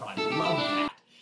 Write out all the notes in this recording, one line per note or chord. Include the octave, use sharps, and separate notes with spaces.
A4
G4
E4
D4